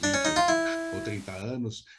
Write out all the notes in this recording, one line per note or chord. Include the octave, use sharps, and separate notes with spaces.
D4
C#4
D#4
F4
E4